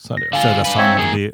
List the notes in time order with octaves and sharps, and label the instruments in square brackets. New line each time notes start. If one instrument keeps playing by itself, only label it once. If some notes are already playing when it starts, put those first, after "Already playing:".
[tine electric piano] A#6
[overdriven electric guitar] D3 F4 [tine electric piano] F5 G#5
[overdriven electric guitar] D4 B4
[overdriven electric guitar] G#2 [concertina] C4 C#5 E5
[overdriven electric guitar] D#3 A#3 [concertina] G#4